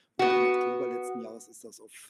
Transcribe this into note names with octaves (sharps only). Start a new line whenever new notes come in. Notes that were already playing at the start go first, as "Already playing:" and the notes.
B3 F#4